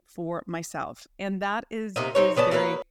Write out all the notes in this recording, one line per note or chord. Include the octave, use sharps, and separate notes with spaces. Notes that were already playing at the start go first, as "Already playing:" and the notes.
C3 A#3 D#4
C4 D#4 C#5
C#3 B3 D5 A5
F#3 A#3 A#4 B4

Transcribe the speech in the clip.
for myself. And that is is very